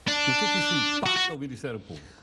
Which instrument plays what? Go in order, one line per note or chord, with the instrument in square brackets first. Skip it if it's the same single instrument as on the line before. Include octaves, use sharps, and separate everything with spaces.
[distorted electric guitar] D4
F#4
F#4